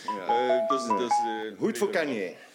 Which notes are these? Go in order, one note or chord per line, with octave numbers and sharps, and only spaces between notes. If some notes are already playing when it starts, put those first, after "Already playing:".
B5
G#5
E5
D6
B5
G#5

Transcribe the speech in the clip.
Ja. Eh, dat is, Nee. dat is, eh, Goed voor Kanye.